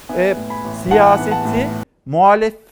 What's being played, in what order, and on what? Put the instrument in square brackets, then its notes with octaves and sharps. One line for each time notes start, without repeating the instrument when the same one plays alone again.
[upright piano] B3 E5 G#5
A2
G#5 B5
A1
E3 F#5 A5
B3
F#5 A5
A2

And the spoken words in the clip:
e, siyaseti muhalef